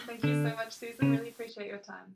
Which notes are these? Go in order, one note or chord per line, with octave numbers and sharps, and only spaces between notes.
D3 D4
C#3 C#4